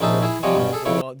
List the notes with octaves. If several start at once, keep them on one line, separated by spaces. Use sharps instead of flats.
A#1 C#4 D#4 G#4 E5 A5
E4 G#4 E5
C3 F3 G3 C#5 D#5 G#5
G2 B2 C#4
G#4 A4
F2 C#3 E4 C#5